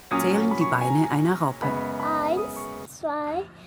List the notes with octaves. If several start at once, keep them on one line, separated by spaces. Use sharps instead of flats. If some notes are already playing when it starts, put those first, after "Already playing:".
A#2 F#3 C#4 D#6
B5
C#6
G#5
A#5
F#2 C#3 G#3 B3 B5
B5
D#6
C#6